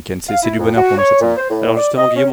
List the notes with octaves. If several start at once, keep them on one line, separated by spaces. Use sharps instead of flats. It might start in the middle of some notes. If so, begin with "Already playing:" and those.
F5
E4
F2
F#4
C#5
A#2
C5
A2
D5
D#5
C#4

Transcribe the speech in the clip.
Ken. C'est du bonheur pour nous cette semaine. Alors justement Guillaume,